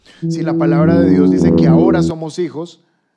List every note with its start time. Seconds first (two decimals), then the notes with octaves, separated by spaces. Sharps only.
0.23 E3
0.80 F#2
1.38 E2
1.67 E2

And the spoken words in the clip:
Si la palabra de Dios dice que ahora somos hijos,